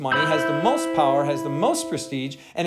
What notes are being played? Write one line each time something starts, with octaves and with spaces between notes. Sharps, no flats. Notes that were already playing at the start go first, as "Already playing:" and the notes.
E4 C5 B5 E6 G6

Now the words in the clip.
money, has the most power, has the most prestige, and